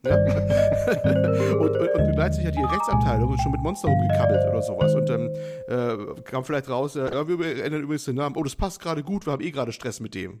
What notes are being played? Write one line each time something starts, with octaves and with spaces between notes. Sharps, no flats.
C5
G1 G2 D#3 G3 D5
D5
D#5
G#2 D#3 G3 C4 D5
C5
A#4
G4
G#4
A#4
C5
D5
D#2 D3 F3 G#3 D#5
G#5
D#6
D6
A#5
C2 A#2 G#3 G#5
G5
G2 D3 F3 F5
D#5
D5
C5
D#3 G#3 C5